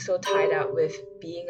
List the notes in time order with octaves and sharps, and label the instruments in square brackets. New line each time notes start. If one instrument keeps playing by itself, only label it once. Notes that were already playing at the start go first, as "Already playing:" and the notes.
[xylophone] G4 G#4 D5 B5 C6 G6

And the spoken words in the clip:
so tied up with being